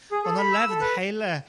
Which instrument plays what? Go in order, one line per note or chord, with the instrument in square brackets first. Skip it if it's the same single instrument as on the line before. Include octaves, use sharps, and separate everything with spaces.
[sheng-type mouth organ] G#4
A4
B5
E6
A4
B4